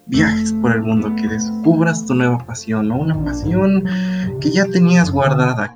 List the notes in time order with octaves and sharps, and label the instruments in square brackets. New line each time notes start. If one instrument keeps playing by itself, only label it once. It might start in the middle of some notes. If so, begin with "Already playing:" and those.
[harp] A3
B3
[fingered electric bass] D#3
D4
G#2
C3
F#3
C3
C3
F#2
D3